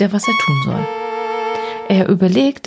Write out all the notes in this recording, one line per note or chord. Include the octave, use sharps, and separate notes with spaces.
C#6
A#3 A4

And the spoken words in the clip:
er, was er tun soll. Er überlegt,